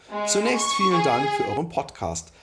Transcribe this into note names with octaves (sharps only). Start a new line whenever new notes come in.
G#3
C#6
G#4